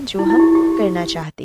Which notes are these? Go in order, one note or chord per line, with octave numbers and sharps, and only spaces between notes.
E4
E4
G4
G4